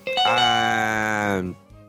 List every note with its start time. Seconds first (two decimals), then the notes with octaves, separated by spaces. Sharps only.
0.07 C5
0.17 F#5
0.27 C5
0.38 F#5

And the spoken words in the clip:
Ah,